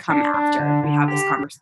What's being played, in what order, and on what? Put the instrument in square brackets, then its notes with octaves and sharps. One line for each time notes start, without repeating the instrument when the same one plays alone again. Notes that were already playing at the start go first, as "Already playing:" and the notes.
[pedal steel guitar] D4
D4
D3
D3
G4